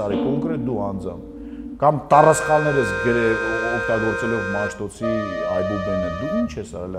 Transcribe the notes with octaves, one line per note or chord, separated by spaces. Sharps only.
A#3 B3 C#4 D4
A#4 C5 D#6
D5 D#5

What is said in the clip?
արել կոնկրետ դու անձամբ։ կամ տարասխալներս գրե օգտագործելով Մաշտոցի այբուբենը դու ինչ ես արել